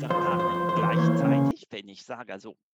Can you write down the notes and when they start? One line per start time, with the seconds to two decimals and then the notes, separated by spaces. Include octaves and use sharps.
0.10 F2 C5
0.32 F2
0.39 C5
0.54 F2
0.69 C5
0.76 E3
0.93 C5
0.98 A#3 C#5
1.20 C#3